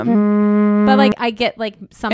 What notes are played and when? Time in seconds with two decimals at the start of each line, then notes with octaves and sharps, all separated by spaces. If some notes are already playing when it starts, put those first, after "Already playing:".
0.05 A#3
0.15 G#3